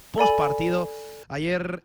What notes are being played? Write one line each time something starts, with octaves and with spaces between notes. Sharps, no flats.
A4 D5 G#5 B5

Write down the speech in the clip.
post partido. Ayer